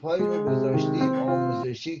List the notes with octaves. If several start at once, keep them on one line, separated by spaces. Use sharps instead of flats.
G#3
C3
D#3
C4
F4